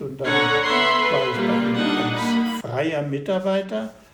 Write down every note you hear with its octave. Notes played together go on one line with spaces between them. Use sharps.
D3 C#5 F#5 A#5
B3 E5 B5 C6
A4 B4
G3 A#3 F4
D4 D#4 F#5
A#3 B5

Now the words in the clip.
Und dann war ich bei ihm als freier Mitarbeiter